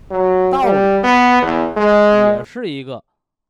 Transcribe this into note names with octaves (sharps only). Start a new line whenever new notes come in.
F#3
G3
B3
E2
G#3